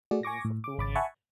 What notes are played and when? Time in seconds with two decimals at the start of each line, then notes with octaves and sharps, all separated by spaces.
0.11 A3 F#4 G#4 D5
0.23 G#5 C#6 D6 A#6
0.45 A2
0.64 D6
0.78 G#1 B5 D6 A6
0.95 E5 F#5 G#5 A5 B5 C#6